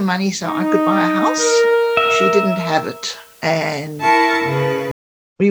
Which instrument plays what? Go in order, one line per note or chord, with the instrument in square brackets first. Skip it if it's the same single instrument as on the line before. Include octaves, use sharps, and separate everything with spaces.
[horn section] D#4
A#4
[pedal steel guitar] E5
[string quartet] E4 A#4 A5 C#6
C#3 B4